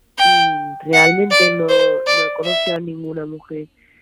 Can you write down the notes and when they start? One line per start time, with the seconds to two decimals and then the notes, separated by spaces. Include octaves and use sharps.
0.18 G5
0.94 F#5
1.31 D5
1.69 C5
2.07 D5
2.45 E5